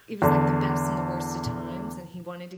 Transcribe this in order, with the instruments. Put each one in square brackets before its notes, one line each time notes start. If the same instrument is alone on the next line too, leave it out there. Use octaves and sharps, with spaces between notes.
[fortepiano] E2 D3